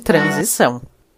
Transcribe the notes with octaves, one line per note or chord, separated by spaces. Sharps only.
E3 G3 D4 F#4